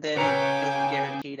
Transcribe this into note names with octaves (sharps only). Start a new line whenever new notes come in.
C#3 B4 C#5 G5 G#5 A#5 D6